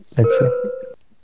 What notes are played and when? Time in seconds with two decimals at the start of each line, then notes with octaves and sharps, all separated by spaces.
0.24 A#4
0.30 C5
0.37 B4